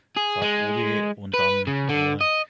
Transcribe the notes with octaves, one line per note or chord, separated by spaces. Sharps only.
G#4
G#3
B4
C#3
D3
D#5